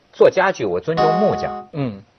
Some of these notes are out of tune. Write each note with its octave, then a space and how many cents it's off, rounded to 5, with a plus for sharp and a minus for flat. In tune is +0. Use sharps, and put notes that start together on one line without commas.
G#3 +0 F#4 -10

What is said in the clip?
做家具，我尊重木匠。嗯，